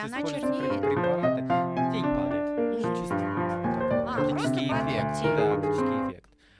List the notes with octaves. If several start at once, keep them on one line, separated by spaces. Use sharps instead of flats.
D4
C4 D5
C5
G2
G#4
F3
C5
C3 D#5
F3 F5
C3 G#5
D4
D4
A#3
F3
G2
F3
D#2 G#5
C5
D#2 D5
D3 C5
C3
D2
D2
D#3 A#4
G#4
G2
G#4
C4